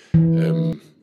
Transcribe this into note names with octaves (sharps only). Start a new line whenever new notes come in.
E3